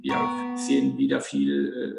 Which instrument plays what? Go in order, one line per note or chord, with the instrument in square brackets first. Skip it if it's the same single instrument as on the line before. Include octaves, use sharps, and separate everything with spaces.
[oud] B3 [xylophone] A#5 C#6 D7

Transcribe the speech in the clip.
Wir sehen wieder viel